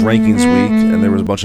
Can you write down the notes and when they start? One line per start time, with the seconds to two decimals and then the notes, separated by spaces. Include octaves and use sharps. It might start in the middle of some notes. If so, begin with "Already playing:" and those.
Already playing: A3
0.37 B3
0.70 A3